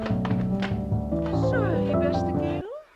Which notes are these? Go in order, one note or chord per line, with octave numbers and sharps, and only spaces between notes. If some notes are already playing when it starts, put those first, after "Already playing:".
Already playing: A3 E5
B1
B1
G3
D2
D2
E3 D5
A1
C5
A1
G3 B4
D5
F2 E5
F2 G5
D3